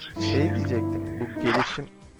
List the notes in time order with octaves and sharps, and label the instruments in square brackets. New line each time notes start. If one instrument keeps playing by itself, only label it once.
[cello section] G2 D3 F3 [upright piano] E4
[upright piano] E4
D#4